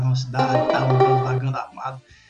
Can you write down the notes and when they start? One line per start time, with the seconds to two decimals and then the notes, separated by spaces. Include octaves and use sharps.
0.39 C4
0.55 D#4
0.70 E4
0.90 G4
1.00 G4